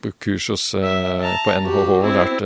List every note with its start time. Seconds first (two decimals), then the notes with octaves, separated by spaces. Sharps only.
0.82 E5
1.21 A5 A#5
1.63 F#4 G4
2.01 C4 E4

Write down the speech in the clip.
på kurs hos, eh, på NHH og lært